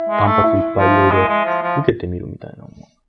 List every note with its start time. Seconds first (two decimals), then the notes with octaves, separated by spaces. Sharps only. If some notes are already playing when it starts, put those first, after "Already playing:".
Already playing: E4
0.09 G#3
0.26 A3
0.44 E4
0.78 F3
1.12 G#3
1.28 G#3
1.45 F3
1.62 F3